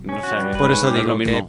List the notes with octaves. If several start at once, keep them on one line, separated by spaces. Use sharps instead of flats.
C#4
F#4
G3
B4
C#4
G4